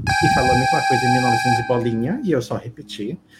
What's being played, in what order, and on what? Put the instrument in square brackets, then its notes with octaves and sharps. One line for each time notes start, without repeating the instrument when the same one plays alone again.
[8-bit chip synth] G5 G#5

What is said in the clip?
que falou a mesma coisa em 1900 e bolinha, e eu só repeti.